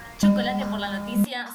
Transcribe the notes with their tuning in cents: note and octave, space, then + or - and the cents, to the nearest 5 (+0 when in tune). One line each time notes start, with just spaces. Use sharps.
G#3 -40